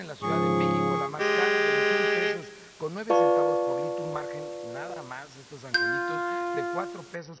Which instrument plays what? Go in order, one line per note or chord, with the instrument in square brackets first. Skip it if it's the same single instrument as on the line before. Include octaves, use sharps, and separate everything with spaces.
[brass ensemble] G#2 C#3 F3 [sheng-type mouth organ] G#4 C#6
[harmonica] G#3 G4
[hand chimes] F4 B4 D5 F5 A5 C#6
[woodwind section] F4 [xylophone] G6